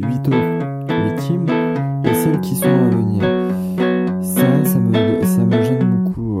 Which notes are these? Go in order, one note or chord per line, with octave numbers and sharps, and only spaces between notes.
C#3
E3 B3 E4 A4
C#3
E3 B3 E4 A4
C#3
E3 B3 E4 A4
C#3
E3 B3 E4 A4
F#2
F#3 B3 F#4 C#5
F#2
F#3 B3 F#4 C#5
F#2
F#3 B3 F#4 C#5
F#2
F#3 B3 F#4 C#5
F#3
B3 A4 E5
F#3
B3 A4 E5
F#3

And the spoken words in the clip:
8 autres 8 teams et celles qui sont à venir. Ça, ça me, ça me gêne beaucoup.